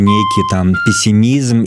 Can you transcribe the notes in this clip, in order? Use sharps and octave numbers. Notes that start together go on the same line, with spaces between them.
C6
F6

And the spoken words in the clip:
нейкі там песімізм